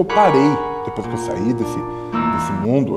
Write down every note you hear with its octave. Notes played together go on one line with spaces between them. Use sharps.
G#4 A#4 F#5 B5 C#6 D6
A#2
D4
E2 E3 A#3 D#4 E6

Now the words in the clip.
eu parei, depois que eu saí desse, desse mundo,